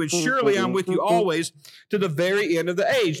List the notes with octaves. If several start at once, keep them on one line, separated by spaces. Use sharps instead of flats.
F3
D#3
C#3
A#2
B2
F#3
F3